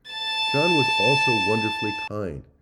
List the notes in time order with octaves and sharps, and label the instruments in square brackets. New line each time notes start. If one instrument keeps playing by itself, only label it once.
[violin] A5 A6